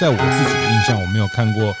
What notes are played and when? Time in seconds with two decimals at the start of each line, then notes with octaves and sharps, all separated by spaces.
0.19 C3 G#4 G#5